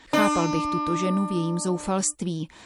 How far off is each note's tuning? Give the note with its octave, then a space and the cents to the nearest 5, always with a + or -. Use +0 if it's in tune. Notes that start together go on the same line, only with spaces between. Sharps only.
D4 +30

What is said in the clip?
Chápal bych tuto ženu v jejím zoufalství,